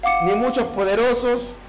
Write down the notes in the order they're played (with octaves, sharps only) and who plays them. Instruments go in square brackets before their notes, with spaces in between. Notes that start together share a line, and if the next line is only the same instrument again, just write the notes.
[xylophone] F5 F#5 D6 C#7